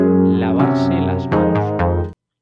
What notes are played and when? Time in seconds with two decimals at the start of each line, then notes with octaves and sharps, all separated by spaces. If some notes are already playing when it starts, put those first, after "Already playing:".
Already playing: F#2 G#3 C#4 G#4
0.59 C3 F#3 C#4
1.31 F2 D#3 G#3 D#4
1.55 G#2
1.79 F2